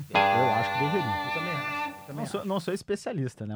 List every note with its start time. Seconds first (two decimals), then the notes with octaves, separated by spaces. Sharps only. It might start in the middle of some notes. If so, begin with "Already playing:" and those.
0.15 G2 D4 G#4 G#5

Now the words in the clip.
Eu acho que deveria. Eu também acho. Eu também Não sou, acho. não sou especialista, né?